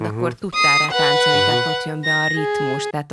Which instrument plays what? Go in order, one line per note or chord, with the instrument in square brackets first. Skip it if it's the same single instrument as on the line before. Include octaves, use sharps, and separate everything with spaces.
[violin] D#6 C7
B4 F#5
A#6
G#4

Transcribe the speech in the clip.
uh-huh. akkor tudtál rá táncolni, uh-huh. tehát ott jön be a ritmus, tehát